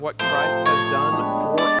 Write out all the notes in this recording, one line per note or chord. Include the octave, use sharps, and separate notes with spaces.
C3 F3 A3 C5
C#5
G#3 B3 D4 G4
D5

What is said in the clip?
what Christ has done for